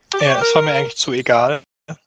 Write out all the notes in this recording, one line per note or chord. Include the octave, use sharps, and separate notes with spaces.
G4
D5
C#5
G4
A#4